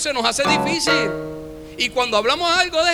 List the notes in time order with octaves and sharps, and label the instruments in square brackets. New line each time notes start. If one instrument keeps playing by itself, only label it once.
[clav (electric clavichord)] C#2 F#3 [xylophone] A5 D6
[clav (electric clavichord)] D#3 C#5 A#5 [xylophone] E5 F6 B6
[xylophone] D#7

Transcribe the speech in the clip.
se nos hace difícil. Y cuando hablamos algo de